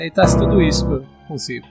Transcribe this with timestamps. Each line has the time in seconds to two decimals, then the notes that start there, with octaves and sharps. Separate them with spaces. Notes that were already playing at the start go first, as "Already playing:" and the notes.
0.23 C2 A#2 E3 B4 D5 D#5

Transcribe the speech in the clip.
ele tá tudo isso consigo.